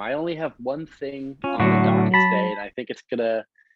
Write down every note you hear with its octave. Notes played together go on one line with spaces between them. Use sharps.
C#4 F4
A2 D3 F#3 F#4
A5 B5